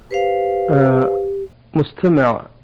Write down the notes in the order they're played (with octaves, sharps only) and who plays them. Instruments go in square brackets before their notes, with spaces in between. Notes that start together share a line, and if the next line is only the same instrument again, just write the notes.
[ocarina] G4 [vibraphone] B4 C5 F5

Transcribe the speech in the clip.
آه مستمع